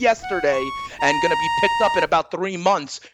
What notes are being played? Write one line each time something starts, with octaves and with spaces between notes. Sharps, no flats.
F#5
C#6
A#5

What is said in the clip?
yesterday and going to be picked up in about three months.